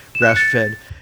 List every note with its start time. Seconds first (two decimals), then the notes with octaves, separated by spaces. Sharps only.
0.15 E7
0.22 F#6
0.29 C#7
0.36 A6